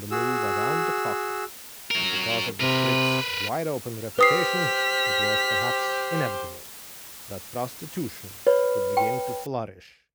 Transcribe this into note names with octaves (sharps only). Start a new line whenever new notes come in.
F#4 G#4 E6
F#3 A#4
C3 A#4 B4
G4 B4 C5 D#6 F6 B6 C7
B4 C#5
G5